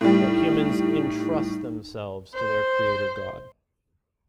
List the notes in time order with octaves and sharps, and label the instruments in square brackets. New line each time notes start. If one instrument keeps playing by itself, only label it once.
[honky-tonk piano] A2 G3 [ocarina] D#4
[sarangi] C5